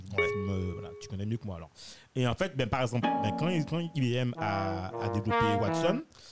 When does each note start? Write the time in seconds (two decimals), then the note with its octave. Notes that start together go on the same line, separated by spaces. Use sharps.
0.18 G#4
3.03 F2 A#3 C#4 D5 G#5
4.36 E3
4.90 A#2
5.29 A#3
5.64 E3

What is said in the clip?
Ouais. tu me- voilà, tu connais mieux que moi alors. Et en fait, ben, par exemple, ben, quand, quand IBM a, a développé Watson,